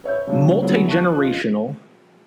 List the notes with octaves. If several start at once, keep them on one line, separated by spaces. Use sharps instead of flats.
B4 C#5 E5 G6
C#3 F#3 B3 D4
D3 E3 F#3 G#3 B3 C#4
E5 A5 C#6 F#6
F4 D#5